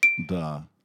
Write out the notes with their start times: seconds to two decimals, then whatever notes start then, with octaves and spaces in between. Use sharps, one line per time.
0.03 D7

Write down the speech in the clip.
Да.